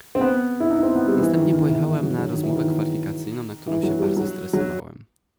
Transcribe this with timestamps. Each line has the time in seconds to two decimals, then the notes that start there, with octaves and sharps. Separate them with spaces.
0.15 C4
0.21 B3
0.60 E4
0.71 D#4
0.83 C4
0.95 B3
1.08 G3
1.19 E3
1.36 D#3
1.53 D#3
1.69 E3
1.85 E3
2.03 F#3
2.18 F#3
2.31 D#3
2.43 E3
2.56 D#3
3.67 E3
3.83 F#3
3.99 G3
4.17 F#3
4.53 F#3